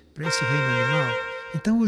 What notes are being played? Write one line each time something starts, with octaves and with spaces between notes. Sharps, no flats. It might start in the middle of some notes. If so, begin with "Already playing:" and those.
A#4 C5